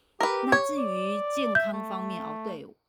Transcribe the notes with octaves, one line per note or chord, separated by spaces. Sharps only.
G4 A#4 B4
C#5 G#6
D5
E5 G6
A3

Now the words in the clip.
那至于健康方面哦，对，